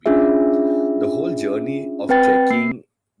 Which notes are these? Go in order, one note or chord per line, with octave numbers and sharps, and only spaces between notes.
C#4 D4 F4 G#4 E5
C4 B4 G5 A6
A#3 C7